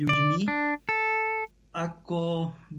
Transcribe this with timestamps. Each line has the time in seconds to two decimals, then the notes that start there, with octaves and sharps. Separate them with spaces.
0.09 D5
0.48 D4
0.89 A4